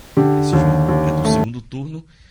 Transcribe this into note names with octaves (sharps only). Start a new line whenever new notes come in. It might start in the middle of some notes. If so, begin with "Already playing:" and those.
D3 G4
D#2
D#2
A3